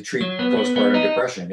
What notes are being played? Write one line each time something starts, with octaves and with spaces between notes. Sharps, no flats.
F#3
B3
B3
B3
D#4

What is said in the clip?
treat postpartum depression,